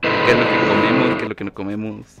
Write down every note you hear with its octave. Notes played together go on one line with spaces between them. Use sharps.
E4 A4 B4 C5 D#5